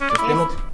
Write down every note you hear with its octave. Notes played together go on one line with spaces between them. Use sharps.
C#4
D5
E4